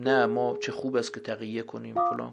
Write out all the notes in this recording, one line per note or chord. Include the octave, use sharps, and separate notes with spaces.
G#4
F4 F5 D6 D#6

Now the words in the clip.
نه ما چه خوب است که تقیه کنیم فلان